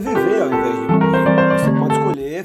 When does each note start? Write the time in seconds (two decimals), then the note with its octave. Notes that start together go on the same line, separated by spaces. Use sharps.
0.07 A4
0.15 C4 F4 G4 A#4
0.52 C4 F4 A4 A#4
0.89 E3 G3 C4 A4
1.01 A#4
1.14 C5
1.26 E3 G3 C4 D5
1.38 C5
1.50 D5
1.63 D3 A3 C4 G4
1.90 A4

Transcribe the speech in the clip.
viver ao invés de morrer. Você pode escolher